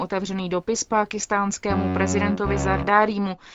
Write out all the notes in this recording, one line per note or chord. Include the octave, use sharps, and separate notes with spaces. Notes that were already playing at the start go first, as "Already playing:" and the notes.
F#2
C#2